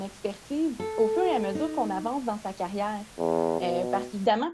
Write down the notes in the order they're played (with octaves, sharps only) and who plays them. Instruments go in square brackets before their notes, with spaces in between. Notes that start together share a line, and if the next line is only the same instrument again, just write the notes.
[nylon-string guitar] A4
D#4
[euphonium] E2
B2